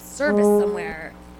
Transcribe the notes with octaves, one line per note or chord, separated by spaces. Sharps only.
G#3